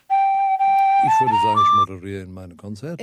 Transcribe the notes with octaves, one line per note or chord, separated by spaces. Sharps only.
G5
G5
A5
A5
A#5
D6